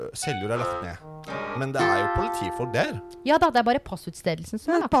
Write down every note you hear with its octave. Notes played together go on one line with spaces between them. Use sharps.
F#5
F2
D#3
F#2 G3 G#3 C#4 D4 A#4 D#6
F4 G4 A4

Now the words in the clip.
Seljord er lagt ned. Ja. Men det er jo politifolk der. Ja da, det er bare passutstedelsen som er Men lagt ned.